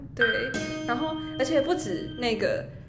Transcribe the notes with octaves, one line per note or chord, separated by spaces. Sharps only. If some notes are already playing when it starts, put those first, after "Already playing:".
G6
D#4 D#5